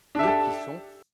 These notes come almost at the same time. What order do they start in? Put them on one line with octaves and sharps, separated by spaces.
D4 E5 G4 A4